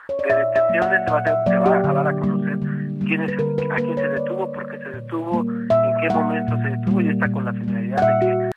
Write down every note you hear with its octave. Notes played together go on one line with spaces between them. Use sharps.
C#5
D5
A#2 E5
E5
F#3 A#3
F#5
A#2 F#5
E5
F#3 A#3 D5
G4
D3
G3 A#3
D3
G3 A#3
B4
D3 A#4
B4
G3 A#3 B4
C#5
D3 D5
G3 A#3
A#2
G3 A#3
A#2 E5
G3 A#3 F#5
A#2
G3 A#3
A#2
G3 A#3
F#5
A#2 E5
F#4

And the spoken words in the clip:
de detenciones, se va, a, se va a dar a conocer quién es a quién se detuvo, por qué se detuvo, en qué momento se detuvo y está con la finalidad de que